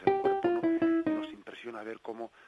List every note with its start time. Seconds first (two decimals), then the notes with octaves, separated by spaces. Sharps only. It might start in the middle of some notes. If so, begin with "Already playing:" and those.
0.07 G4
0.25 G4
0.44 F4
0.63 E4
0.82 E4
1.07 D#4